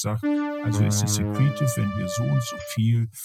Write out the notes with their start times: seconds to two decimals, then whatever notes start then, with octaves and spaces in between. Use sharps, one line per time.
0.23 D4
0.73 G#2
1.34 D5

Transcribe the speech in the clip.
sagt, also es ist accretive, wenn wir so und so viel